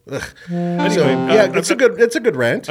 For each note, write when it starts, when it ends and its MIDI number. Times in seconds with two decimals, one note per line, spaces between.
0.47 1.22 53
0.79 0.94 62
1.02 1.51 48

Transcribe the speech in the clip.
Ugh. Anyway, so, yeah, uh, it's a good it's a good rant.